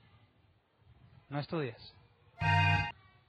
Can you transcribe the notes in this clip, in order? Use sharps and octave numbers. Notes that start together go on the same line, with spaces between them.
G2 D#3 F5 G#5 A#5